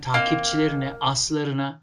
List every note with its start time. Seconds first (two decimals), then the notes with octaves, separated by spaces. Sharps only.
0.14 A#3 C4 D#5 F5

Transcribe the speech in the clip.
takipçilerine, aslarına